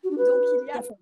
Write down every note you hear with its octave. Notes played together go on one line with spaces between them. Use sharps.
F#4
D4
B4